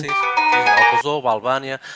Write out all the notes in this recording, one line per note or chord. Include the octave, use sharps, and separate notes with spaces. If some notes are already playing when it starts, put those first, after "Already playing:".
G4
B3
D#4
B3
G#4 G#5
A#3 A#5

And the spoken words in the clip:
Sim, sim, sim, ao Kosovo, à Albânia.